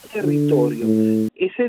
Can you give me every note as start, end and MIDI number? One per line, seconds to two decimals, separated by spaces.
0.23 0.71 50
0.82 1.26 45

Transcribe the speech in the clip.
territorio ese